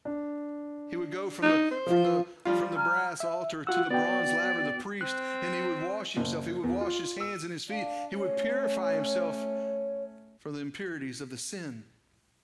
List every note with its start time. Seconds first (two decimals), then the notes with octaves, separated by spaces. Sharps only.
0.05 D4
1.43 D#4
1.71 C5
1.86 F3 F4
2.45 F3 G3 F4
2.75 G#5 A#5 F6
3.20 E5
3.67 F4 F#4 F#5 E6
3.90 B3 F#4 D5 G5
5.01 C4 F#6
6.17 F#1
6.64 E2
6.81 F4
7.20 E6
7.70 D4 F5
8.17 A3 C#4 C#5